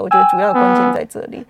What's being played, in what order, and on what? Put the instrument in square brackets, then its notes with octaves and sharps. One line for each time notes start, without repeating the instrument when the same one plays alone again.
[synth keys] G5 G#5 E6
[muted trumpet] B3